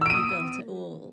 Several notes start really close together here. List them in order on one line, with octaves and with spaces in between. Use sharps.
E6 D7 D#7 D#6